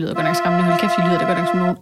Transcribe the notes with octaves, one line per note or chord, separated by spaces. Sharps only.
F4 E5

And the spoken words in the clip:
lyder godt nok skræmmende, hold kæft, det lyder da godt nok som nogen.